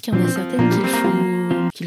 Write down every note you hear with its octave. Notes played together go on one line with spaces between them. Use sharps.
A#2 F3 C4 D4 F4
C4
F3
A#2 F3 A#3 D4 F4
G3
C4
A#3
F3 C4 F4
F3 C4 F4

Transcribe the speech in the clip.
qu'il y en a certaines qu'il faut qu'il